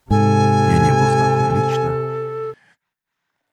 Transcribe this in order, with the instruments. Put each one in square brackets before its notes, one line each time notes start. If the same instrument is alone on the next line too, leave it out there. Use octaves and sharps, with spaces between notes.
[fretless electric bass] G#2 [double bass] C3 [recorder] A4 [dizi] G#5